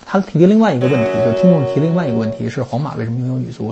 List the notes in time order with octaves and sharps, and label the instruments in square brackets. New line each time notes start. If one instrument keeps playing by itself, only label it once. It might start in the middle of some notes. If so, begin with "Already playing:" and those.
[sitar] F#2 F#3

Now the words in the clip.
他提另外一个问题，就听众提另外一个问题是：皇马为什么拥有女足？